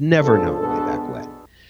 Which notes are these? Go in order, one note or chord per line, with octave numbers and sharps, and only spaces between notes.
F3 G#3 B3 D4 A4
B2 G#3 B3 D4 A4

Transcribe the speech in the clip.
never known way back when,